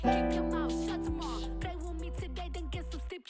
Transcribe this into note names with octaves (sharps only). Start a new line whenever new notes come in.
F3 B3 E4 G4 D5 G5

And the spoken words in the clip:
Keep your mouth shut tomorrow. Play with me today, then get some sleep.